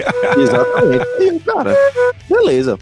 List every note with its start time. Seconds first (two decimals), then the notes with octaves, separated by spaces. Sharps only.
0.04 C#5
0.11 B4
1.69 C#5
1.96 B4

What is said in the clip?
Exatamente. E, cara, beleza.